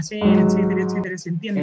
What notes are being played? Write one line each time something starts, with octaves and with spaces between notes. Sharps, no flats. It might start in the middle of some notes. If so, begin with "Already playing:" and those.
G#2 F#3